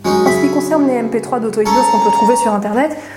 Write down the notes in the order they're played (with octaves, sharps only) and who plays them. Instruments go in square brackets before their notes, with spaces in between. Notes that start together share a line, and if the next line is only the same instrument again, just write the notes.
[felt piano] F#3 [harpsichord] G#3 C#4 D#4
[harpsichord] C#3 E5 B5
[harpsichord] C#4 A4 A5 [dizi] A#5